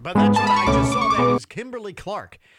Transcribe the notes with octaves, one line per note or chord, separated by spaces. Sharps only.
G#2 G#3 B3
A5
B5
C#6
C#2 B2 A3 C#4 D6
D6
C#6
D6
B2 G#3 B3